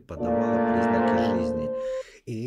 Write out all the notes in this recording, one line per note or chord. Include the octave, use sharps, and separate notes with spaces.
A#2 A3 D4 D5
C5